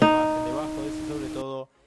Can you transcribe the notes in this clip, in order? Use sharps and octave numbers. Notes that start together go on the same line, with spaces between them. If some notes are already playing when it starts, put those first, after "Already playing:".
D#4